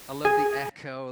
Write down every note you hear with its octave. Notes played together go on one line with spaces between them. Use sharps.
G#4 G#5